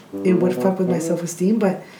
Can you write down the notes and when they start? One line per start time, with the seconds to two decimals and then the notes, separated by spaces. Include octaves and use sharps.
0.13 G2
0.27 A2
0.40 B2
0.56 B2
0.87 B2
0.97 D#3
1.03 E3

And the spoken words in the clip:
it would fuck with my self esteem, but